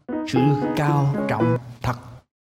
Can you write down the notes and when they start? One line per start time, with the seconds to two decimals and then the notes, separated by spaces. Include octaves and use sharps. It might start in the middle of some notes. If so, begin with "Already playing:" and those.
0.09 B3 D#4
0.36 E3 G#4
0.62 B3 D#4
0.88 E3
1.14 G#3 C#4
1.40 E3 B4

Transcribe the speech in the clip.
Sự cao trọng thật.